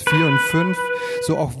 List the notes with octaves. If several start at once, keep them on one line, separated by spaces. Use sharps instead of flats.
B4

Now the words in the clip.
4 und 5, so auch